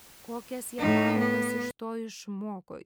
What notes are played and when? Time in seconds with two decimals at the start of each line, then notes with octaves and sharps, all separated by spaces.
0.78 A2 D#4
1.19 B3